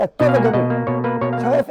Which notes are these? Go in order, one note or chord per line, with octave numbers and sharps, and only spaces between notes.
B2 D#5
F5
A#3 G#5
F#5
B2 D#5
A#3
B2 C#5
A#3 B4
B2 C#5
F5
A#3
F#5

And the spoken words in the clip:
הטוב הגמור. שואף